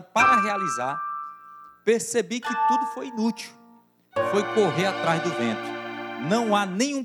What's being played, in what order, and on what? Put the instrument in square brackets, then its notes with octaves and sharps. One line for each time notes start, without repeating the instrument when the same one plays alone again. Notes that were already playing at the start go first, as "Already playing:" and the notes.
[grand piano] D6 E6 G6 D7 E7
[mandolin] A#3 A5 F#6
[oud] A#2 [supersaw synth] D4 F4 G5 [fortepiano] C#5 [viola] D5 F#5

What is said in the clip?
para realizar, percebi que tudo foi inútil, foi correr atrás do vento. Não há nenhum